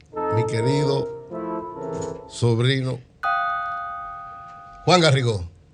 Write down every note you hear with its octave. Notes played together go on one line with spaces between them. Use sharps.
F2 D#4 A4
A#1 C3 A#4
F3 A3 E4
C#3 E3 C4 A4 A#4
F5 G5 D#6 F#6